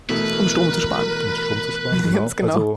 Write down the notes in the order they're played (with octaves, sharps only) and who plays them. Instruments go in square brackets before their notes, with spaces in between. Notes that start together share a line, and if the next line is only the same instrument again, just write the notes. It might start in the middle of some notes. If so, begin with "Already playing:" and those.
[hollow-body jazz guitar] B2 E3 A3 [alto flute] A#4 [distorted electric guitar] B4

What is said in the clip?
Um Strom zu sparen. Um Strom zu sparen, genau. Ganz genau.